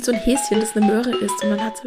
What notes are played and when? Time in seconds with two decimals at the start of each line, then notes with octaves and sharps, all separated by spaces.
0.13 E5
0.35 G#5
0.54 A4
0.82 G5
1.13 F#4
1.28 B5
1.41 C#5
1.58 A5